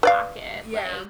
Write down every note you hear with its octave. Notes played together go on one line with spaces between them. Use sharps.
B4 D5 F5